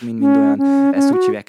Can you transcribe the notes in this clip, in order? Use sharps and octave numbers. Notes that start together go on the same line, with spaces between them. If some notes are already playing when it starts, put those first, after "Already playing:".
C#4
C#4
C#4
F#4